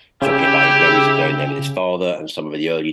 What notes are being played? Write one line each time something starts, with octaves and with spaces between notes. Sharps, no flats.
C#3 E4 G4